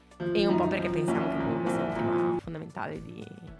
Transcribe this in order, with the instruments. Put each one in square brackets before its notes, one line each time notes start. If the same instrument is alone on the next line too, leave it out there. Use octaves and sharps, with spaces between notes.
[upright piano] F3
F#2 D#4
F3
C2 C#4
A#2 F3
C2 C4
A#2 F3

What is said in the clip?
e un po' perché pensiamo che comunque sia un tema fondamentale di,